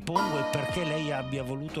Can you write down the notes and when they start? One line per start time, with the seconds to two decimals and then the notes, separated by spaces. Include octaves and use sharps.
0.16 A#3 D4 E4 D#5 B5 F6